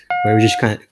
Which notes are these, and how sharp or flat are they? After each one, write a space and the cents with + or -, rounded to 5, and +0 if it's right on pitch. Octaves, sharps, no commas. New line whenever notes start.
F5 +45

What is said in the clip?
where he was just kind of